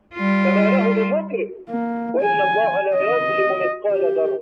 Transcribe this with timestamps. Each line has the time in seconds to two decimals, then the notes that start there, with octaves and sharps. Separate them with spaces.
0.15 G3 F4
1.69 A#3
2.21 G#5
2.95 D#5
3.90 G4